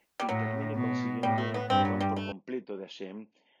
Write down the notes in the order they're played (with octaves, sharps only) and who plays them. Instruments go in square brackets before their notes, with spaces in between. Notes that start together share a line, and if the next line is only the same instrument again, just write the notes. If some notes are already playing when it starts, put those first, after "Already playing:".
[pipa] G3
[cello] A2 [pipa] F#3
[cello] B2
[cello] A2 [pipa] G3
[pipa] A3
B3
[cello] G2 [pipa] C4
[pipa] F#3
G3
A3